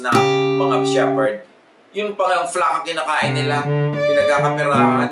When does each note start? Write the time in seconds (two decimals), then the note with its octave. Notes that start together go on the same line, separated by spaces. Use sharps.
0.12 C#3 G4
3.23 C3
3.63 D3
3.96 D5
4.38 D3
4.75 B2